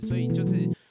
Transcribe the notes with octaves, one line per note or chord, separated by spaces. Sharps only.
A3
B2 B3
E3
F#3